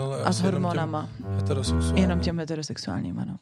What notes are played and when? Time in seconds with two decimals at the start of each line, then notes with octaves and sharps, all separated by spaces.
0.17 A2
1.22 G2
1.63 E2